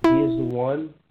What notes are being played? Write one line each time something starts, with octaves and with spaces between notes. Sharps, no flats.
E4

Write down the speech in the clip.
He is the one